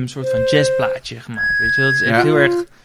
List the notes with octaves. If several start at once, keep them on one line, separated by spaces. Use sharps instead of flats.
C5
G#6
F4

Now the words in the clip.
een soort van jazzplaatje gemaakt. Weet je wel? Het is echt Ja. heel erg.